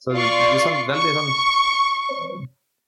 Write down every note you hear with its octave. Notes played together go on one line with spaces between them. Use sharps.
F4 D5 C#6 C7
C#6